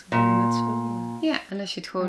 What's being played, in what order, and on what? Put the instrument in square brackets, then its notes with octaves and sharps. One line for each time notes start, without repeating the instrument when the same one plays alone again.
[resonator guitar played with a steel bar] A#2